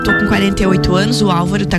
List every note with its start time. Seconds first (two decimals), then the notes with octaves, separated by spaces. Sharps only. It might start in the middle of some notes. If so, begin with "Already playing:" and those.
Already playing: E3 B3 E6 G6
0.08 F6 A6
0.65 D3 A3 D4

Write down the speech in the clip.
tô com 48 anos, o Álvaro tá